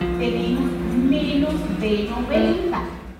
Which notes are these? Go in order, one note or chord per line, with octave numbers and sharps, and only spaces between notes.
F3
B2 D3 A3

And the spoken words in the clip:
tenemos menos de 90.